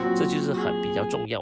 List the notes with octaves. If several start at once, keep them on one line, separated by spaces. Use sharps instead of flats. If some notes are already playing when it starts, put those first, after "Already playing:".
Already playing: A#2 F#3 C4 F#4
F#4
G#4